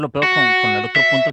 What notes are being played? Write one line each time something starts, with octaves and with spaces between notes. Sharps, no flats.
F#4
E5